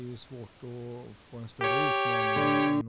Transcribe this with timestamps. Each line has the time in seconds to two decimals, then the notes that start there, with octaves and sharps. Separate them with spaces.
1.61 G4 C#5
2.36 D3